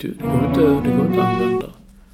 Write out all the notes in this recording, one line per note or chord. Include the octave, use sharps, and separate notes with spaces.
E2 C#3 E3 A#3
C#4
A#2 F#3 B3
F#4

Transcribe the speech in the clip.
Det går inte, det går inte att använda.